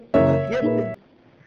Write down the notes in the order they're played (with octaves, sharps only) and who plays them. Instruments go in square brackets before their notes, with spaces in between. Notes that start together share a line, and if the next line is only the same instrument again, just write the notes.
[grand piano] F#2 C#3 E3 A#3 C#4 [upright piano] C#5 E5
[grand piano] A#2 A#3 D#4 G#4 B4